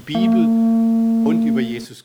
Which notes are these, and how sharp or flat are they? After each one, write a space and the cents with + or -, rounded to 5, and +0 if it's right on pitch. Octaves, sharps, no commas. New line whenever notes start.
A#3 -45